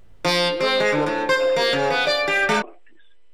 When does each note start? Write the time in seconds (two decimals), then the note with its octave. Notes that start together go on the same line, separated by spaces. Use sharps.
0.25 F3
0.60 C4
0.80 G#3
0.92 D3
1.06 A2
1.29 C5
1.56 A#3
1.73 C#3
1.90 B3
2.07 D5
2.28 G4
2.49 G#3